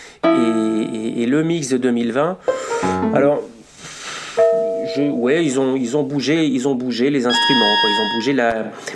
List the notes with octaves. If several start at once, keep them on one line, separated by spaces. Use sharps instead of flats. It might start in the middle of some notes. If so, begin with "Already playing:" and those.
F3 E4
C5
A#4
F#2
A3
D3
A#4 E5
A#5 G#6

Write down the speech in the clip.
Et, le mix de 2020, alors je, ouais, ils ont, ils ont bougé, ils ont bougé les instruments, quoi. Ils ont bougé la,